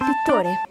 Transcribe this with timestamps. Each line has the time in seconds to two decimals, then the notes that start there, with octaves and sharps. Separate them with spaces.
0.01 C4 C5 A5
0.29 D4 D5 A#5
0.44 A5